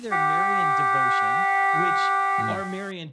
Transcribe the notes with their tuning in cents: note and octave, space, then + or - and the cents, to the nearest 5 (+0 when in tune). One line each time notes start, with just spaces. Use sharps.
G4 +0 F#5 -20